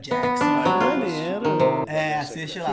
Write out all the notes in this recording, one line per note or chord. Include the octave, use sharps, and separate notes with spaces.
B3
B3
D4
F#3
F4
D#3
C3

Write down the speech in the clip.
Jackson. Ah, então Maneiro. primeiro É, assiste Secreta.